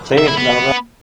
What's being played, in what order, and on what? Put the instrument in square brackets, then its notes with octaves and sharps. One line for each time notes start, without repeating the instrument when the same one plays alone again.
[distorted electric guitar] E5
E4
B3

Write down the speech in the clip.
Sí, la verdad